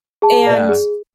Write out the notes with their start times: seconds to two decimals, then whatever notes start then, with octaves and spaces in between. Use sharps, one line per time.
0.22 G#4 A5
0.47 D5
0.69 G#4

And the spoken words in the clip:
And yeah.